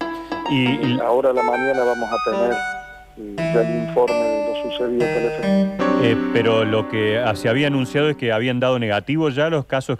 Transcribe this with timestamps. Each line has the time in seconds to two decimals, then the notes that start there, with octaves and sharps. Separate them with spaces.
0.01 E4
0.32 E4
0.46 A#5
0.66 A#3
0.83 D#4
1.36 A4
1.53 G5
1.73 F#5
2.12 D#6
2.31 G3
2.51 F#5
3.38 E3
4.08 D4
5.00 D#3
5.43 G3
5.79 F#3 C4 D4 G4 C#5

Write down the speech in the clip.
Y, ahora a la mañana vamos a tener eh, ya el informe de lo sucedido tal efecto. Eh, pero lo que se había anunciado es que habían dado negativos ya los casos